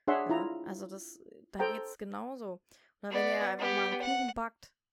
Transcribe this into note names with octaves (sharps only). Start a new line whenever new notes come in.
D4 G#4 C#5 E5 F#5 C6
E4 F4 A#5
A4 C5 G5 A#5
B3 D5
B3 G4
F#5